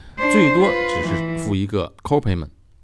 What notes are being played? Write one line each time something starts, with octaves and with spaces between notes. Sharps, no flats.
D4 C5
F4 B4
E3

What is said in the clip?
最多只是付一个 copayment。